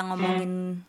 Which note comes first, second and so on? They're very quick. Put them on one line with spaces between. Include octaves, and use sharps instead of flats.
G3 F#4 F#3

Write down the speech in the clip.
ngomongin